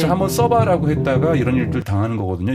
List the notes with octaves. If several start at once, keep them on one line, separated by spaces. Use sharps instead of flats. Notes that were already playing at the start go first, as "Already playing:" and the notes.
E2
C3
F1
F1
E2
C3
F1
F1
E2